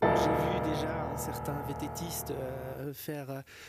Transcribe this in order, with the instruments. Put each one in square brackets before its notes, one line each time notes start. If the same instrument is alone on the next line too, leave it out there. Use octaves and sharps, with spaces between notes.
[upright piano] D#1 C#2 F#3 E4 A4 A6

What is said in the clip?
J'ai vu déjà un certain vététiste euh, faire